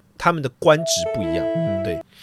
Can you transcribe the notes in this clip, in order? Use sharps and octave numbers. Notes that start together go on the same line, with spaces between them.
E5
A4
E4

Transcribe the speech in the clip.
他们的官职不一样，嗯对